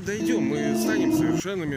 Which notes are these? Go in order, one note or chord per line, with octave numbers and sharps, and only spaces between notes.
A3 E4
A3 F4
E4
E4
C4 D#4
E4
E3 F4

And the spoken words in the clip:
дойдем, мы станем совершенными,